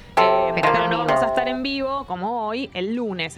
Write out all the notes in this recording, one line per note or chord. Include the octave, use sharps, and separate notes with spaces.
C3 G4 A4
F3 A#3
C3